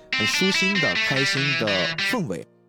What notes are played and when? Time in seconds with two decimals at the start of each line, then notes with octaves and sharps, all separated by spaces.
0.13 C4
0.34 D4
0.55 E4
0.76 C4
0.96 A3
1.17 G3
1.37 E3
1.68 E3
1.99 G3